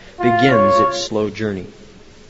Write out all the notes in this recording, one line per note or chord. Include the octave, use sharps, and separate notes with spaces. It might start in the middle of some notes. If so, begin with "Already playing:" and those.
F4
C#5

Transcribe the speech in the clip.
begins its slow journey.